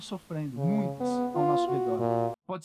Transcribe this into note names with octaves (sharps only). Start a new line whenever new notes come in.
C#3
B3
F4
F#4
A#2